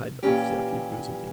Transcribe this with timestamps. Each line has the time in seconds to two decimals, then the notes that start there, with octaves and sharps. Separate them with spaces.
0.23 A#2 E3 C#4 G4